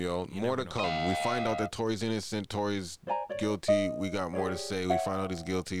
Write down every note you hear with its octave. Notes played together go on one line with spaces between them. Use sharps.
D#5 F5
C5 D5 G#5 A#5
C#5 D5
D#5
G4 G#4 C#5 D5
C#5 E5 F#5 G5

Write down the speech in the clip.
yo. You more to know. come. We find out that Tory's innocent. Tory's guilty. We got more to say. We find out he's guilty.